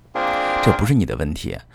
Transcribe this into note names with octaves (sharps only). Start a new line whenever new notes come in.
A#3 C4 D4 F4 G#4 A#4